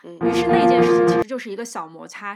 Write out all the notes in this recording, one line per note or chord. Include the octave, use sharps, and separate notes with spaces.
F3 A#3 F4
F3 A#3 F4
F3 A#3 F4
F3